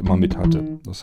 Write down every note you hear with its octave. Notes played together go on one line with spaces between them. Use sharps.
G3
E3
E3
D#3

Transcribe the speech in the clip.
immer mit hatte. Das